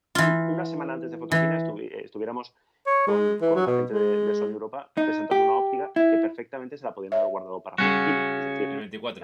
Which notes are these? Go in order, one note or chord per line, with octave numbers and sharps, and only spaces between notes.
E3 F4
E3
C#5
G#3
E3
F#3
B2
G#3
D#4
G4
E4
C#5 E5
C#3 G3 C#4 F#4